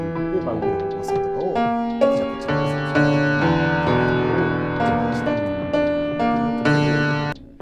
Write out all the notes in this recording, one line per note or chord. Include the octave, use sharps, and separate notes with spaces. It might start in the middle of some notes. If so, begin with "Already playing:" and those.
Already playing: E3
E4
G4
G4
A#3
C#4
D3
D3
E2
B2
E2
A#3
D4
D4
A#3
D3